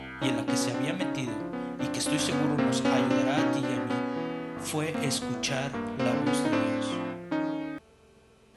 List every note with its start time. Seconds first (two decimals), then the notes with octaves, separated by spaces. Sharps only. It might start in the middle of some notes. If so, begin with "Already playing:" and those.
Already playing: C2
0.21 B2 C#4 D#4
0.48 B3 C#4
0.61 B2
0.74 C4 D4
1.00 C#3 C#4 D#4
1.27 D4 E4
1.40 F3
1.53 B3 C#4
1.79 G1 C4 D4
2.06 C4 D4
2.18 G1
2.32 B3 C#4
2.58 C3 A#3 C4
2.85 B3 C#4
2.98 C3
3.10 C4 D4
3.37 B2 C#4 D#4
3.63 C4 D4
3.76 B2
3.90 B3 C#4
4.16 E3
4.56 G1
4.94 A1 A#3 C4
5.22 B3
5.34 A2
5.48 B3
5.73 G2 A#3
5.99 A#3 C4
6.13 D3
6.21 D4
6.26 B3 C#4
6.45 D#4
6.52 A2 C4 D4
6.92 F3
7.31 D#3 C#4 D#4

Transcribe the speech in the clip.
y en la que se había metido y que estoy seguro nos ayudará a ti y a mí, fue escuchar la voz de Dios.